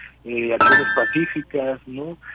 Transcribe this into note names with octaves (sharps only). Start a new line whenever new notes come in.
E6
G6
A6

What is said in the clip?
eh, acciones pacíficas, ¿no?